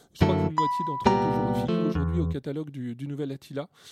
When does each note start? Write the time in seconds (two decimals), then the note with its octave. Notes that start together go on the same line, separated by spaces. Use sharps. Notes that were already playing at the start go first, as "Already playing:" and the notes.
0.21 F#2 D3 F#3 A#3 E4 A4
0.58 B5
1.06 C2 A#2 G3 B3 G4 A#5
1.68 F3 A3
1.95 E2